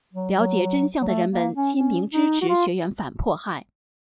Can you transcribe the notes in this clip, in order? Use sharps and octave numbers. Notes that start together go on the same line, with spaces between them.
F#3
F#3
F#3
A3
A#3
C#4
C#4
D#4
F#4
F4